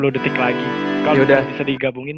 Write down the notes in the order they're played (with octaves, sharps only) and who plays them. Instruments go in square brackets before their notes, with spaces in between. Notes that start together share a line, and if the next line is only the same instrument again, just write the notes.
[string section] D3 G3 B3 E4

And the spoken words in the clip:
10 detik lagi. Kalau Yaudah. misalnya bisa digabungin,